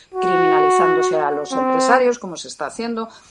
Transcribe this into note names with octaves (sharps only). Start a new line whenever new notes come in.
F#4
C4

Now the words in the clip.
criminalizándose a los empresarios como se está haciendo